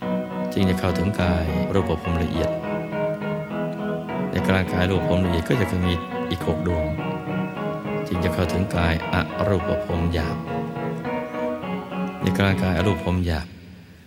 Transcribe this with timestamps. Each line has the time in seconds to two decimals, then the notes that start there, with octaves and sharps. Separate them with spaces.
0.02 F#3 B3 D#4
0.31 F#3 B3 D#4
0.60 F#3 B3 E4
0.89 F#3 B3 E4
1.18 D#3 F#3 B3 D#4 G#4
1.47 D#3 F#3 B3 D#4 G#4
1.76 A#3 C#4 F#4 C#5
2.05 A#3 C#4 F#4 C#5
2.34 E3 G#3 D#4 F#4
2.63 E3 G#3 D#4 F#4
2.92 D#3 G#3 D#4 A#4
3.21 D#3 G#3 D#4 A#4
3.50 E3 G#3 B3
3.79 E3 G#3 B3
4.09 C#3 F#3 B3 E4 A#4
4.37 C#3 F#3 B3 E4 A#4
4.66 D#3 G#3 B3 D#4
4.95 D#3 G#3 B3 D#4
5.24 A#3 C#4 E4 A#4 C#5
5.53 A#3 C#4 E4 A#4 C#5
5.83 B3 F#4 C#5
6.11 B3 F#4 C#5
6.41 D#3 A#3 D#4
6.69 D#3 A#3 D#4
6.98 D#3 F#3 C#4 F#4 A#4
7.27 D#3 F#3 C#4 F#4 A#4
7.56 D#3 G#3 C#4 G#4 C#5
7.85 D#3 G#3 C#4 G#4 C#5
8.15 E3 A#3 D#4 G#4 C#5
8.43 E3 A#3 D#4 G#4 C#5
8.72 D#3 A#3 C#4 E4 A#4
9.02 D#3 A#3 C#4 E4 A#4
9.30 G#3 D#4 F#4 C#5
9.60 G#3 D#4 F#4 C#5
9.89 C#3 E3 A#3 C#4
10.17 C#3 E3 A#3 C#4
10.47 C#3 E3 A#3 C#4
10.76 C#3 E3 A#3 C#4
11.05 B3 D#4 A#4 C#5
11.34 B3 D#4 A#4 C#5
11.63 F#3 C#4 G#4 C#5
11.92 F#3 C#4 G#4 C#5
12.21 C#3 F#3 C#4
12.50 C#3 F#3 C#4
12.79 A#3 E4 B4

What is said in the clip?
จึงจะเข้าถึงกายรูปภพละเอียดในกลางกายรูปภพละเอียดก็จะมีอีกหกดวงจึงจะเข้าถึงกายอรูปภพหยาบในกลางกายอรูปภพหยาบ